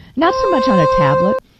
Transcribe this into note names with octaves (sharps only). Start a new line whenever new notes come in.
C5